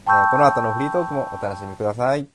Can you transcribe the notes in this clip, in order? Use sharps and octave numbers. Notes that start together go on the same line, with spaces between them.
G5 A5 B5 C#6 E6 G6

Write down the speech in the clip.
えーこの後のフリートークもお楽しみください。